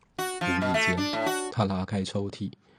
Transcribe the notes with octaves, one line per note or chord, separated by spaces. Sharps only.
F#4
F3
B2
A3
D4
A2
F#4